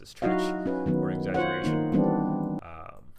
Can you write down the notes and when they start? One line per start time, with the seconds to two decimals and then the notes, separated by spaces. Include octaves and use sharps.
0.22 F#3 D#4 E4 F#4 D#5 F5
0.66 C#4 B4
0.86 D#3 F#3 B3
1.34 F4 C5 C#5 F#5
1.64 D#3 A#3 D#4
1.92 E3 G3 B3 C4 D4